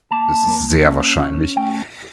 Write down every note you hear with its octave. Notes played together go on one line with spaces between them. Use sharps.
A#3 A5
A#3
C#4
C#4
A3 G5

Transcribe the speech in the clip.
ist es nee. sehr wahrscheinlich.